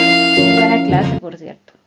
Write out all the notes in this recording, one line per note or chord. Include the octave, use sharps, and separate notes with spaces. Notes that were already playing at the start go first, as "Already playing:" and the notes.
Already playing: F3 C#4 E4 A#4 F5
F3 C#4 E4 A#4
F2 C#3 F3